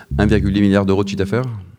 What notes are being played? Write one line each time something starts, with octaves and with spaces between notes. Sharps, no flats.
C#2
G3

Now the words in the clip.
1,8 milliard d'euros de chiffre d'affaires?